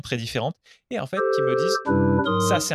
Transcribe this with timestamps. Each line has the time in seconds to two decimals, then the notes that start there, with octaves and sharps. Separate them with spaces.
1.17 G4 A4 C5
1.87 F#2 C3 G3 D4 E4 B4
2.26 G#2 F#3 A#4 C6 D#6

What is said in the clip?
très différentes, et en fait qui me disent ça c'est